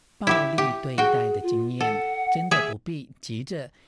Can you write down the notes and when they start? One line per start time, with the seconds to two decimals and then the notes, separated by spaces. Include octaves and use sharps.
0.27 E4 G4 E5
0.58 G4
0.98 F#4 G#4 G5
1.43 F4
1.80 A4 F#5
2.51 G#4 E5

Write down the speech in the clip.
暴力对待的经验，真的不必急着